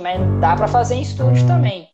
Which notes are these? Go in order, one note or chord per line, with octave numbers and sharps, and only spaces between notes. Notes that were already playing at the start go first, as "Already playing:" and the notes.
G1 G2
B2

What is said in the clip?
mas dá para fazer em estúdio também.